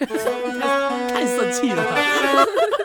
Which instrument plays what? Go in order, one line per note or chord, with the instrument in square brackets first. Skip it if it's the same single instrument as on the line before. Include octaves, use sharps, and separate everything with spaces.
[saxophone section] A3
B3
B3
C#4
B3
B3
A3
B3
D4
C#4